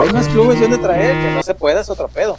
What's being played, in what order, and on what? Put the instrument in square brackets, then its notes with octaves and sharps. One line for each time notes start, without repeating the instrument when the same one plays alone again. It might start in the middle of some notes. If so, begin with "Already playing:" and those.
Already playing: [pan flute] A#4
[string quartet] D3
[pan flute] D4
D#4
[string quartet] D#3 [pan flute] F4
[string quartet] D#3